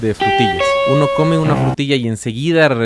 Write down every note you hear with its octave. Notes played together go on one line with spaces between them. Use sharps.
G4
C#5
C2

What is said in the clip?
de frutillas. Uno come una frutilla y enseguida